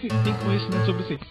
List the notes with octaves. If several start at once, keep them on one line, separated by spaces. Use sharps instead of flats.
A2
F#2
A2
A2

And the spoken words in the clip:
que tem conhecimento sobre isso.